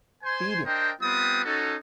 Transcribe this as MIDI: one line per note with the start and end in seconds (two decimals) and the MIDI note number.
0.24 0.60 72
0.24 0.60 80
0.24 0.60 84
0.66 0.91 62
0.66 0.91 70
0.66 0.91 72
0.66 0.91 75
0.66 0.91 79
1.02 1.42 55
1.02 1.42 59
1.02 1.42 60
1.02 1.42 65
1.02 1.42 71
1.02 1.42 87
1.45 1.74 61
1.45 1.74 63
1.45 1.74 66
1.45 1.74 69